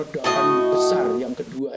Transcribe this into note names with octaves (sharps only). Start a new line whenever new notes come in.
A2 F#4 D#5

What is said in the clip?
ledakan besar yang kedua